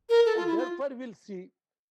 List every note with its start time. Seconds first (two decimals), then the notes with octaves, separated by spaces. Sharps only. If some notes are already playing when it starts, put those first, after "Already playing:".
0.09 A#4
0.26 A4
0.37 F4
0.47 E4
0.57 F4